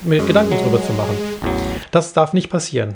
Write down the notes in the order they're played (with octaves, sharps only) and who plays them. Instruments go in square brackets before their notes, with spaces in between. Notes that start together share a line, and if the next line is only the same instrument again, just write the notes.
[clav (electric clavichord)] F#2 [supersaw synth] G#3
[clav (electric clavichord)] F#3
A1 E2 F#3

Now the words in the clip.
mit Gedanken drüber zu machen. Das darf nicht passieren.